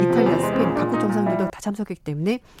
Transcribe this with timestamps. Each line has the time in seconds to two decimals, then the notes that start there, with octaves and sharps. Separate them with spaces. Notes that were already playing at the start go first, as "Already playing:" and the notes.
Already playing: F3
0.10 C3
0.16 B3
0.26 E2
0.38 C4
0.43 G#3
0.53 C4
0.59 A#2 C#4
0.76 A#2 D4
0.93 A#2 D#4
1.09 A#2
1.26 G3 E4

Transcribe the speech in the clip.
이탈리아, 스페인 각국 정상들도 다 참석했기 때문에